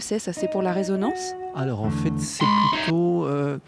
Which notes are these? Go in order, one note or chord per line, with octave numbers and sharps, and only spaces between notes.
D#4
F#4
E2 D3 A3
G#3 B5 C6
D#4 C#5 E5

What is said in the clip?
c'est Ça, c'est pour la résonance? Alors en fait, c'est plutôt